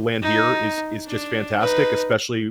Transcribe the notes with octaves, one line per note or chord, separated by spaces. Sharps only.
D#4
D4
D#4 B4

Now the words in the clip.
land here is is just fantastic, especially